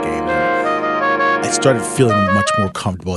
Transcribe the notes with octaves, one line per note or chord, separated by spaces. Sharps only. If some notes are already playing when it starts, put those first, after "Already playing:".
Already playing: G#2 D#3 F#3 A#3 F4
C5
D#5
D#5
C#5
C#5
D#5
C#5
D#5